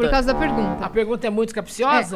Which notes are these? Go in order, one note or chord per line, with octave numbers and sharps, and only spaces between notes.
D2